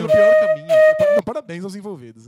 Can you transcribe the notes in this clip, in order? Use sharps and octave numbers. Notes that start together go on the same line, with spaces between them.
D#5
E5
D#5
D#5
D5